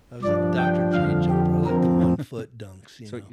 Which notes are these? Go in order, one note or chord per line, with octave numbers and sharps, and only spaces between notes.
G2 F3 D4 D5
G5
F2 D3 F3 F5
G4
F2 F3 C4 A#4